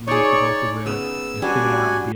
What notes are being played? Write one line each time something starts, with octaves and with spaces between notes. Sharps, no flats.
D#4 G#4 C#5 D5 C#6
C#3 B3 E6
G3 C#4 D4 F#4 G#5